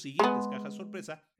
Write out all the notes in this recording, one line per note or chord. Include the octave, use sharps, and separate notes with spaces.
G#3 B3